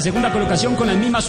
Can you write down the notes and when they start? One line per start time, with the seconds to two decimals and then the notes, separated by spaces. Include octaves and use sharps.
0.16 F#4 C5 D5 D#5 G5 B5 F6
0.44 G#2 B2 A#3 C#5
0.83 D3 F#3 A#3 A#4 A5